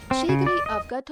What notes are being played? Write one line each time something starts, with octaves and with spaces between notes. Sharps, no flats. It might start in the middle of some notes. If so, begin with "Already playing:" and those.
C4
C#3
D5
D#5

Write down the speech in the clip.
शीघ्र ही अवगत